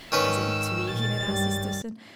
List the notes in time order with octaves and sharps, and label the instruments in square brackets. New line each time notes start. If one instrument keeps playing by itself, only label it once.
[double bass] G#2 [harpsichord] D#3 C#4 B4 [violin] E6
[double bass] A#2 [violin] A6
[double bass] G2 G3